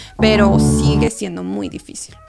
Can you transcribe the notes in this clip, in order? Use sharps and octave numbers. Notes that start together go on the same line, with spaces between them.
D2
D2
D3
D3
D3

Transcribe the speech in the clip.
pero sigue siendo muy difícil.